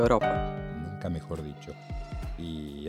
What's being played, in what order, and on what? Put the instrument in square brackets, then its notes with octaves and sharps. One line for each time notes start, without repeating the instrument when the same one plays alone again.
[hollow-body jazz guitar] D3 G3 [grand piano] D#5 F#5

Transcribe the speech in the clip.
Europa. Nunca mejor dicho. Y